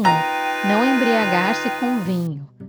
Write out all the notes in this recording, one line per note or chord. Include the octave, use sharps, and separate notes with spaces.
D#4 F4 B4 G5 A#5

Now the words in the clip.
Um, não embriagar-se com vinho.